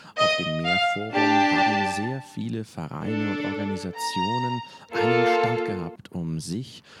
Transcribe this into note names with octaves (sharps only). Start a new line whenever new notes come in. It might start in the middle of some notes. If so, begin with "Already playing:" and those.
D#5
F5
D4 G4 A5
D4 A4
A#5
A#3 F4 A4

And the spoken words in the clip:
auf dem Mehrforum haben sehr viele Vereine und Organisationen einen Stand gehabt, um sich